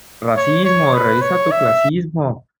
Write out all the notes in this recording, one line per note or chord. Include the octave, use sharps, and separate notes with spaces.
C#5
C#5
B4
C#5
E5